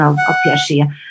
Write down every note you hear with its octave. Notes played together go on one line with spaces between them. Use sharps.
F#5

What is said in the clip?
av, av Piaget